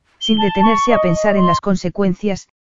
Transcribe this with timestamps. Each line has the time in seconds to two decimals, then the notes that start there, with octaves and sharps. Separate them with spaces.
0.21 G7
0.38 A5
0.63 C#6
0.90 D#5
1.37 C6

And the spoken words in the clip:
sin detenerse a pensar en las consecuencias,